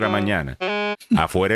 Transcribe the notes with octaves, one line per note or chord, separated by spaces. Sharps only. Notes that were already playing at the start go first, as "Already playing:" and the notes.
Already playing: F#3
F#3
G#3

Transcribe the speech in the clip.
la mañana, afuera